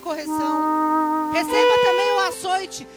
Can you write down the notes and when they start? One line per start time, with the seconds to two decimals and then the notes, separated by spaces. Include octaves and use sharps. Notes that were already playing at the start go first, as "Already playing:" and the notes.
0.24 D#4
1.50 B4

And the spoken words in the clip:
correção. Receba também o açoite,